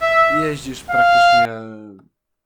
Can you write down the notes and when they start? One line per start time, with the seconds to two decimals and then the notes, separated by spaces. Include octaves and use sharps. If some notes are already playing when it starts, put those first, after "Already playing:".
Already playing: E5
0.90 F5